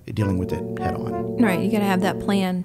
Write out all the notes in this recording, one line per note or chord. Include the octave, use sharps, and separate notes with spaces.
A#2 F#3 A3 B4
A#4
F#4
F4
E4
D#4